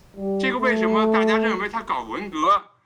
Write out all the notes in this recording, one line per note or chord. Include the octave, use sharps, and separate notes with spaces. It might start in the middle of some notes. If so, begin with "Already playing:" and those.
G3
A3